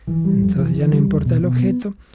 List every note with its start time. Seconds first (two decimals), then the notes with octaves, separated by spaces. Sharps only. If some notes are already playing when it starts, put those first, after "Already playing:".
0.07 E3
0.25 G3
0.41 F2
0.58 E3
0.74 E3
0.91 G3
1.08 E2
1.24 B2
1.41 B2
1.57 B3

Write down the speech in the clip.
Entonces ya no importa el objeto,